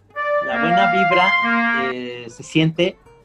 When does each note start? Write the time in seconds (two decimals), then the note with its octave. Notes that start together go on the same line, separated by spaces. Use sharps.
0.16 D5
0.50 A#3
0.69 F5
1.11 C6
1.44 A#3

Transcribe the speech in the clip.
la buena vibra eh, se siente